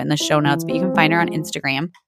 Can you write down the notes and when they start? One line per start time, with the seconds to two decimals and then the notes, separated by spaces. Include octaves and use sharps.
0.20 E4
0.45 E3
0.70 C4
0.94 G#3
1.19 F3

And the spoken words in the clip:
in the show notes, but you can find her on Instagram.